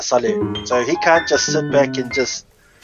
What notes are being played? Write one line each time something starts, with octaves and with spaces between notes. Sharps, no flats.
G#3
G#2
G7
C6
G#5
A6
F#6
D3
C3
C7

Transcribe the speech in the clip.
So he can't just sit back and just,